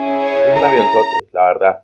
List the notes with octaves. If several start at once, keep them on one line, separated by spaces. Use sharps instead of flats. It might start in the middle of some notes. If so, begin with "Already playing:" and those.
Already playing: C#4 E4 G#4
C#5
A#5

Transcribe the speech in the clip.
Eso es un avionzote, la verdad.